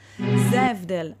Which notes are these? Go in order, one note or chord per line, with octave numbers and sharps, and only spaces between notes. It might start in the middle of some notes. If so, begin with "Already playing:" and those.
B2 G3 B3 G#4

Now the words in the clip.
זה ההבדל.